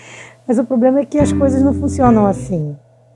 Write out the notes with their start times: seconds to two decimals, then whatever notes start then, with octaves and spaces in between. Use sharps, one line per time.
1.20 F2 C3 G3 D4
2.04 A#1 C3 B3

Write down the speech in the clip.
Mas o problema é que as coisas não funcionam assim.